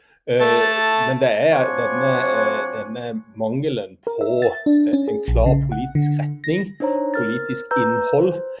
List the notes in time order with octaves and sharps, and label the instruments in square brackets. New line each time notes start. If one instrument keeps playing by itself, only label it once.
[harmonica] A3 A5
[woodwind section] F#3 C4 D4 F4 G#5 C#6
[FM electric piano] A#4
E5
A6
D4
C#4
G#4
A#1
C#3
F#5
D3
A#6
[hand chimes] D4 D#4 C5 C#5 A#5
A#4 F6 A6
B4 A#5 E6 G6
C5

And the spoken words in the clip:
Eh, Men det er denne, denne mangelen på en klar politisk retning, politisk innhold,